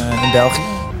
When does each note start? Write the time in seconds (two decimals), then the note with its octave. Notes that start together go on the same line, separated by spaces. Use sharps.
0.11 C5
0.17 G5
0.23 A#5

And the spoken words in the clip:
in België.